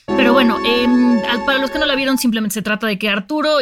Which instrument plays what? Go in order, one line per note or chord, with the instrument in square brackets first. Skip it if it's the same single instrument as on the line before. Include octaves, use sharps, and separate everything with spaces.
[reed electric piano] C#2 E4 F#4 [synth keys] G#3 A3 C4 [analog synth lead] C#5 [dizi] A5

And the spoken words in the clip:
Pero bueno, em, para los que no la vieron, simplemente se trata de que Arturo